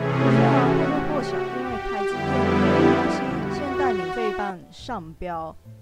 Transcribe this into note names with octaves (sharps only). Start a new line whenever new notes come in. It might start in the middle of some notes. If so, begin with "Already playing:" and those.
Already playing: C3 E3 A3 C#4 G#4
F#4
G4
F#4
G4
F2 D3 G3 B3 E4
F#4